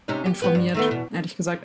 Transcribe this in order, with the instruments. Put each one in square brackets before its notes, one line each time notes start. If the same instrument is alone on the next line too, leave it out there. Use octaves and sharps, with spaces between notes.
[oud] C3 C#4 D#4
G4
B3 G4 B4
G2
D#3 A3 B3
E2 B2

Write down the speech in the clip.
informiert, ehrlich gesagt.